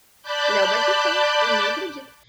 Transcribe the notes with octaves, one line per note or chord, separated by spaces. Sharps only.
D5 A5 B5 D6 F#6 G6